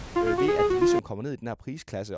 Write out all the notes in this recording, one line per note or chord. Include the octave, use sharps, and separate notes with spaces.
F4
F4
F#4
G#4
G#4
F#4
F4